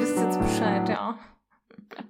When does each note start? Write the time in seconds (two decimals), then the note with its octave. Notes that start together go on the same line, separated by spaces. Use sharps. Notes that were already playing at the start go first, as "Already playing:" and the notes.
Already playing: B3 D4
0.17 F#3
0.40 A2
0.64 F#3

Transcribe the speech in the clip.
wisst jetzt Bescheid, ja.